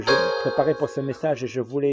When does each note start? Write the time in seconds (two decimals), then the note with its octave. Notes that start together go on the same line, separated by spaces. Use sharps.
0.07 G#4 A#4 C5 C#5 G#5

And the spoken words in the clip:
je préparais pour ce message et je voulais